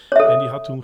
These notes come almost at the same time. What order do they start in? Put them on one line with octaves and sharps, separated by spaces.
C#5 E5 A4